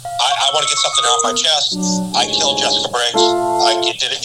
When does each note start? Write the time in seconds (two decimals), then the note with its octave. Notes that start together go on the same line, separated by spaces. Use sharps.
0.05 F5
0.32 C#6
0.49 E6
0.65 C#7
0.77 C#6
0.93 D#6
1.05 A#4
1.24 B3
1.72 F#3 D4
2.13 A1 D2 G#2 C#4 G#5
3.14 A3 F4